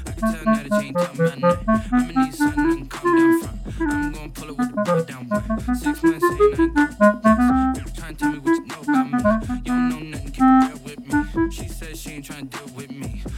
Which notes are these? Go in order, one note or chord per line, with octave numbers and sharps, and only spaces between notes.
A3
A3
G#3
F3
E3
F3
A3
B3
C4
D4
D4
E4
F4
E4
E4
D4
B3
G#3
F3
E3
G#3
A3
B3
D4
E4
F4
G#4
E4
D4
G#3
A3
B3
C4
D4
E4
D4
C4
B3
G#3
A3
B3
B3
C4
D4
E4